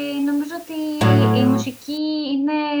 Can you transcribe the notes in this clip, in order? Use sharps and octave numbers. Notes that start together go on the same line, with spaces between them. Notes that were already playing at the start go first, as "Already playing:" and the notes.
A2 F#3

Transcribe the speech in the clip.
νομίζω ότι η μουσική είναι